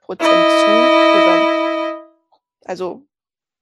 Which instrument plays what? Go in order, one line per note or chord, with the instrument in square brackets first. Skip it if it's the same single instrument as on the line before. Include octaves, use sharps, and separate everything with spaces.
[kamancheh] E4 D#5